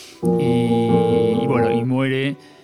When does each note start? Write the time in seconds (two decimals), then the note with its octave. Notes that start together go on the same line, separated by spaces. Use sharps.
0.22 A#2 F3
0.45 A#2
0.66 A#2
0.88 A#2 F3 A3
1.10 A#2
1.32 A#2
1.54 A#2